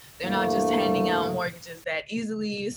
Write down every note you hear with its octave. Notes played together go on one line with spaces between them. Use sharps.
D2 G2 E3 F#3 A3 A#3